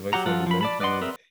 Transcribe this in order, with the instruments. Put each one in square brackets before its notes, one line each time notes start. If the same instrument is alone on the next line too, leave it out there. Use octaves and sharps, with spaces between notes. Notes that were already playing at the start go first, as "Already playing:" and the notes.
[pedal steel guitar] F#3 G4 F#5 A#5
F3 F4 A4 F#5
F3 B5
D5 A5 B5
B4 D5 D#5 F#5 C6
C4 G#4 A#4 B4 E5